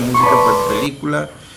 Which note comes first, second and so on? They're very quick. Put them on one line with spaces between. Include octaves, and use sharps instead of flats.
C#6 C6 A5 B4 D5